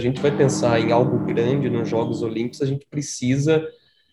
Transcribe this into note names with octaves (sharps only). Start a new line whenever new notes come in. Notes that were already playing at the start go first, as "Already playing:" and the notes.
G2 D#3